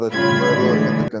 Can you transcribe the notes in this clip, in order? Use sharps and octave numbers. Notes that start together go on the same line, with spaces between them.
A2 C#3 G3 F4 B5 G#6
A2 D3 E3 G#3